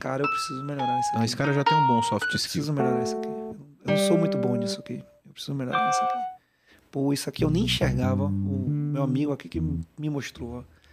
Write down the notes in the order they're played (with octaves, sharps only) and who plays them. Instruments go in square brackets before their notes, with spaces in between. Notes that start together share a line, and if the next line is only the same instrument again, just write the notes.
[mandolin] E6
G#5
D#4
A#4
F#6
[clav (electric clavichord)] A3 F#4
[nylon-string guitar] G3
[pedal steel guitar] C5 D6 [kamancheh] F#5
[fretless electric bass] B1
C2
G2
D3
E2